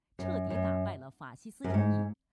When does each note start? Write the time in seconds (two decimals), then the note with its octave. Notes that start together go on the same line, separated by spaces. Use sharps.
0.19 F#2
0.50 F#2
1.64 F#2
1.74 G#2